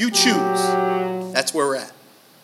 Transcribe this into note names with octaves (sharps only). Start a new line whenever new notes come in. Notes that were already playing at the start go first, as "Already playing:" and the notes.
A#2 F#3 G4